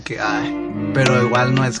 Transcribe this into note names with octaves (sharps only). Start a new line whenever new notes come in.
E3 D4 F4
G#2 B2 D#3 D4
A2 D3 A3 F#4 C#5
F#3